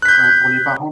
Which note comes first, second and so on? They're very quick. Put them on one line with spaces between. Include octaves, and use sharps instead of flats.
F#6 B6 G6